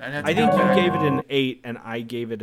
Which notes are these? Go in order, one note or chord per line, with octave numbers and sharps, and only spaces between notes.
G1
F#5
G2 D#3 C#5
C5
G1
D#3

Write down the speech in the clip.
I'd have to I think you gave and- it an eight, and I gave it